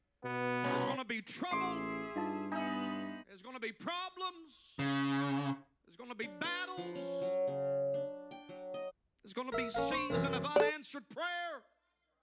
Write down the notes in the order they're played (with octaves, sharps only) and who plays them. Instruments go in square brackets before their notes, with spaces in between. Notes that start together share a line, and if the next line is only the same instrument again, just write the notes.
[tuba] B2 [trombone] B3
[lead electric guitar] C2 [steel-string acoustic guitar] C#4
[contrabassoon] A1 [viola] G#4 E5 [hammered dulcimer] C6 D6
[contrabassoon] G2 [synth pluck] D#4 F4 A5
[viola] B3 B5 [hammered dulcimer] D#4 [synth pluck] E5 G#5
[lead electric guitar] C#3
[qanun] D4
B4
F3
C#4
F#3
C#3
D4
G5
F#3
D#5
[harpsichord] A#4 E5
C#4 A#4 F5
C5 C6 C#6
C2 F#2 E3
[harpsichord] D#4 [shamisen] A4 D5